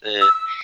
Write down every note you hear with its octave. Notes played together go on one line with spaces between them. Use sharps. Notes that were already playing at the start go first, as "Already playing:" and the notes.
E6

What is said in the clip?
Øh,